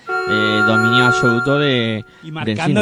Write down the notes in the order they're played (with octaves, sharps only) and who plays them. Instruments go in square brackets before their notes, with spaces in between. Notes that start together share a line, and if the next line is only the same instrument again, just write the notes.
[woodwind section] F#4 A4 F6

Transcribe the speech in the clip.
eh, dominio absoluto de... Y de marcando Ensino.